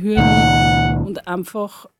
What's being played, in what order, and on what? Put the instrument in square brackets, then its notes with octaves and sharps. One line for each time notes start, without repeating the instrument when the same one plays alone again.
[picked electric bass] C#2 A#2 D#3 [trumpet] F#5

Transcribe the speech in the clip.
Hürden und einfach